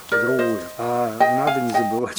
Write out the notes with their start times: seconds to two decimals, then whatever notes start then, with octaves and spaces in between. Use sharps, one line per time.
0.12 A#4 D5
0.39 C5 D#5
1.20 D#5 G5
1.47 F5 G#5
1.74 D#5 G5